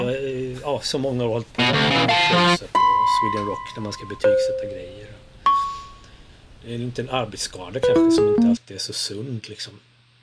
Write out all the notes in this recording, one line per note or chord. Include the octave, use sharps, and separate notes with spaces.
B2
D2
C#3 E3
F5 A5
F3 F4
B5 C6
C5
C#6
B4
E4
G#4
A#3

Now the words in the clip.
att jag ja, så många har hållit på med close-up och Sweden Rock när man ska betygsätta grejer. Det är en liten arbetsskada kanske som inte alltid är så sund liksom.